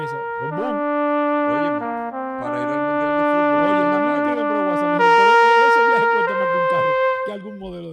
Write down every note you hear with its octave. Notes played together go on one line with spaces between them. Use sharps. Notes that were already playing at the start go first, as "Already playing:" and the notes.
Already playing: A#4
D4
A#3
C4
D4
D4
A#4
C5